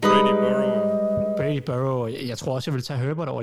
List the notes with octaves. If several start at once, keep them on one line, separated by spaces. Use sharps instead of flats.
G3 G#3 D#4 B4 D#5 D#6